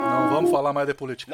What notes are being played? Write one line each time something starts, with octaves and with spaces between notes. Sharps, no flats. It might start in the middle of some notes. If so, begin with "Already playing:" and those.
Already playing: C#4 E4
D#4
F4